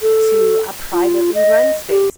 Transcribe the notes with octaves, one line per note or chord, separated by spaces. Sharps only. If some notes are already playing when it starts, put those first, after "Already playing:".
A4
F4
D#5
G4